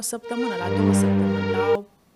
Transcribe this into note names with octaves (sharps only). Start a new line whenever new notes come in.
A#4
G2
A#4